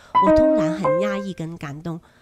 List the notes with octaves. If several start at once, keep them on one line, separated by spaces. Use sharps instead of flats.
B5
D#4
C5